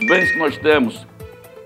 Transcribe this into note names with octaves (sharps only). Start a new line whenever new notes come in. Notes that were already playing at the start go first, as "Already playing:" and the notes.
D7
A#6
D#7
A#6